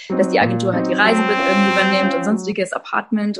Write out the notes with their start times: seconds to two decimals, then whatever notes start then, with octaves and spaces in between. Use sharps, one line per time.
0.10 F#3 C4 D#4
0.41 A#2
0.73 F#3 C4 D#4
1.05 F#3 C4
1.36 C#4 F4
1.67 F#3
1.99 C#4 F4
2.31 F#3